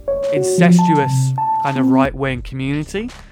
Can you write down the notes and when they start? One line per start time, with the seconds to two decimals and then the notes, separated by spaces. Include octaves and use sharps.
0.08 C#5
0.37 F#4
0.58 F3
0.79 A5
1.03 C3
1.38 A5
1.76 C4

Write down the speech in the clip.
incestuous kind of right wing community